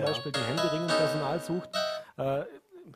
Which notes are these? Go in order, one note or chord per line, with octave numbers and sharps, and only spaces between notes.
C#5
C#4 D4 G#4 A#4 F5
B4 D#5 E5 G#5
B3 C#4 D#4 G4 A4
D#5 E5 F#5 G5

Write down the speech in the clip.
Beispiel, die händeringend Personal sucht. Äh,